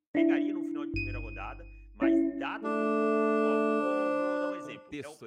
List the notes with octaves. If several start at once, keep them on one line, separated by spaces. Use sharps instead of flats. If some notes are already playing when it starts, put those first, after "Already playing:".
D4 E4
G1 D#7
C#4 E4
A3 D4
C5